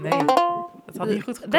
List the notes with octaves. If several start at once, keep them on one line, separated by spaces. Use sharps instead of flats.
C#4
D3
C4
F4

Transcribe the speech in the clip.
Nee, dat had niet goed gekomen.